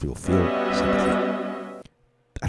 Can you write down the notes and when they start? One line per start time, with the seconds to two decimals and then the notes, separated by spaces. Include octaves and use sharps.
0.25 G3 B3 C#4 F#4 D#5 E5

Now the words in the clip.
people feel sympathy. I